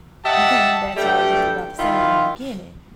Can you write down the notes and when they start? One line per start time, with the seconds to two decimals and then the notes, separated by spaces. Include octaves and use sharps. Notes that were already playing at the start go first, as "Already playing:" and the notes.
0.24 G4 D#5 E5 F#5 A5
0.96 G2 G3 A3 G4 G5
1.79 D#3 E4 F4